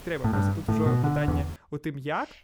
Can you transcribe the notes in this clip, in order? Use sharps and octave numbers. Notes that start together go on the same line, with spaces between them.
A2
G2
A2
B2
D3
E2